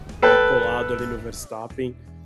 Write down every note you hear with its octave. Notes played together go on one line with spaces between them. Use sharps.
A4 B4 G5 A5